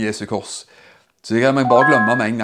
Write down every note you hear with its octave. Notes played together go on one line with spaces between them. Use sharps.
F#5
C6
E6
G#6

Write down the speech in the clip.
Jesu kors. Så det kan man bare glemme med en